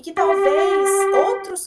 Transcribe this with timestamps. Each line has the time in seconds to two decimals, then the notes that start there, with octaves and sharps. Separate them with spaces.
0.17 G4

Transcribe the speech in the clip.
que talvez outros